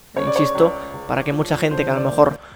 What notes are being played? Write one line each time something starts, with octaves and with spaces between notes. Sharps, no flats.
C#3 C#5
D5
C#5
C#2
C#2
F3
D3 C5
D5
A#3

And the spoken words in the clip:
insisto, para que mucha gente que a lo mejor